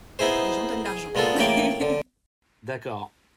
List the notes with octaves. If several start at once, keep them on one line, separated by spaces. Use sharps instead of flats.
B3 D#4 E4 G#4 C5
G#4
A#2 G#3 B3 F4 A4
A1 A2 A#3 G5 D6
D3